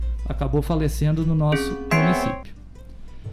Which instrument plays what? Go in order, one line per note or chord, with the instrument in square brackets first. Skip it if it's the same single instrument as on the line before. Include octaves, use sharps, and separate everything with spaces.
[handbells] C4 C#4 G#4
[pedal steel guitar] B3 G#4 E5 [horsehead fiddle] C4 C#5 [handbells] C6 C7 D7